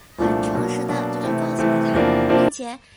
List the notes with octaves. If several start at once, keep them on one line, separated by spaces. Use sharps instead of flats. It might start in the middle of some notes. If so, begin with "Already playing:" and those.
C2 A#2 F3 A3 D4
B2 F#3 A#3 D4
B2 F#3 A#3 D4
C3 E3 A3
C3 E3 A3
E2 C3 F3 A#3 D4
C3 F3 A#3 D4